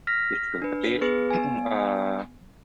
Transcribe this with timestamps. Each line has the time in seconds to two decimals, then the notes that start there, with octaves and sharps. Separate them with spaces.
0.07 F6 A#6 B6
0.62 D4 B4
1.01 B3 G#4 B4
1.30 B3 G#5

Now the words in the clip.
gitu. Tapi uh,